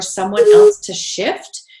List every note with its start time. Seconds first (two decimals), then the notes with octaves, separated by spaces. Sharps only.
0.37 A#4
0.45 G#4